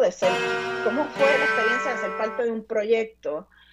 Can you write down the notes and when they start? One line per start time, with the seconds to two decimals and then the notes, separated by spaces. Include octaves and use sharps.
0.22 B2 A#3
1.16 G3 A3